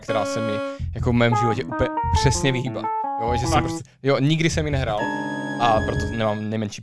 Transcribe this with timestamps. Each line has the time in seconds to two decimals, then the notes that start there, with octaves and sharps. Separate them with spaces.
0.09 C#4
1.31 G#4
1.52 E2
1.72 D#4
1.97 A#4
2.16 A4
2.35 F3
2.66 A2
2.84 A4
3.04 C#4
3.44 E3
4.99 G#1 C#3 G#3 D4 A5 A#5 G#6